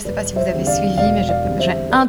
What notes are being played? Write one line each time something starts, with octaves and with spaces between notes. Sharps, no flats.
E1 B4 D5
C5 E5
E2 D3 G3 C4
D5 F5
E1 D5 F5
D5 F5
E2 D3 G3 C4
C5 E5
B4 D5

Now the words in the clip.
ne sais pas si vous avez suivi, mais j'ai un